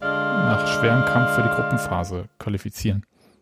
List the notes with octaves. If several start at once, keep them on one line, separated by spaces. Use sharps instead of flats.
D3 G#3 F4 D5 F5